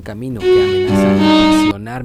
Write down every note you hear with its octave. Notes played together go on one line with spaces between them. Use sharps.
F#4
G2
D#4